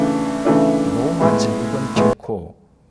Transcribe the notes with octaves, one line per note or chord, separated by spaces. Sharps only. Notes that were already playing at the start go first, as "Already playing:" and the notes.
Already playing: C#3 E3 A3 D4
C#3 E3 A3 D4
A2 G#3 B3
A2 G#3 B3